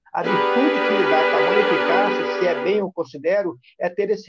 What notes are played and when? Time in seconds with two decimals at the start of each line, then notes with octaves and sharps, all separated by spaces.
0.23 B3 D4 G4 G#4 A#4 B4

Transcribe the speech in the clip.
A virtude que lhe dá tamanha eficácia, se é bem o considero, é ter esse